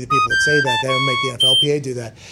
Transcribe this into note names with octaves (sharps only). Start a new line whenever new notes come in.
D#6
G6
A5
C#6
G7